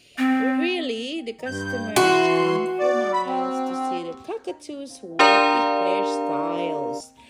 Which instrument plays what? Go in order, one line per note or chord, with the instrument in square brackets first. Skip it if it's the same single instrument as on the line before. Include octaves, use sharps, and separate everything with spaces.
[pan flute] C4
[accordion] G2 G6
[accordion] E3 C6 [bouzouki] F#4
[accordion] D5
B5
C4
[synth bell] D4 G4 A#4 D5 F5 A#5